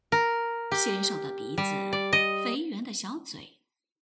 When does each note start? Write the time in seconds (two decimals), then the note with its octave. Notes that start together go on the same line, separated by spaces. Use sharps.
0.12 A#4
0.72 G4
1.58 G3
1.93 D5
2.13 D#5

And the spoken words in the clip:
纤瘦的鼻子，肥圆的小嘴，